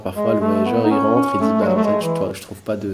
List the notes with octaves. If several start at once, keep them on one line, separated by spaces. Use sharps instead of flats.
G#3
A3
B3
D#4
C#4
C#4
A3
G#3
F#3
A3
G#3
E3